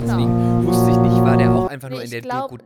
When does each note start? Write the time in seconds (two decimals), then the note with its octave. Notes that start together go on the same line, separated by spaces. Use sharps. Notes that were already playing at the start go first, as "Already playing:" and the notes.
Already playing: A#2
0.16 F3
0.61 A#2 F3 F#3
1.06 F#3